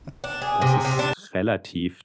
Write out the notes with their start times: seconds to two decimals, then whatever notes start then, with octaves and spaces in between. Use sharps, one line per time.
0.24 D4
0.42 G#4
0.62 C3
0.85 C3
0.99 D4